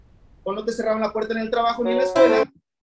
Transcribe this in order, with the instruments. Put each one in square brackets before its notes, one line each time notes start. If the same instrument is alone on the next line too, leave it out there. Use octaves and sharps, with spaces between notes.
[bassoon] F#3
[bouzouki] C4 [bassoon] E4
[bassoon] A3